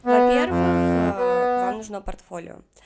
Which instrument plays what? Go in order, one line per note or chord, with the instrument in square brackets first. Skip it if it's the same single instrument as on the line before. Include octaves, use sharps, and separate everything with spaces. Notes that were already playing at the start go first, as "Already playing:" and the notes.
[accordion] B3
F2
B3